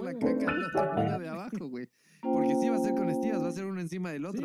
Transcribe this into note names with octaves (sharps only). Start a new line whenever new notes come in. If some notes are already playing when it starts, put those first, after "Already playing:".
A3 C4 D4 D#4 B4 C5
E6 F#6 A6 D#7 F7
G4 C#5 D5 E5 G#5 D6
A2 D#3 D#5 F5 F#5 F7
A#3 C#4 F4 C5 G5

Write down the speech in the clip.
la caca al otro niño de abajo, güey. Porque sí va a ser con estivas, va a ser uno encima del otro, Sí,